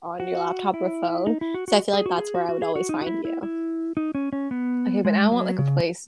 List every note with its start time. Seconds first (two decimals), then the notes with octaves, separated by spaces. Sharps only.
0.20 F#4
0.74 E4
1.27 D#4
1.41 E4
1.54 F#4
1.68 F#4
1.93 G#4
2.06 F#4
2.18 G#4
2.35 F#4
2.49 F#4
2.62 G#4
2.76 F#4
2.89 D#4
3.01 F#4
3.07 E4
3.25 E4
3.43 E4
3.97 D#4
4.15 C#4
4.33 C#4
4.51 B3
5.05 G#3
5.32 F#3
5.58 C#3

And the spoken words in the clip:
on your laptop or phone. So I feel like that's where I would always find you. Okay, but now I want like a place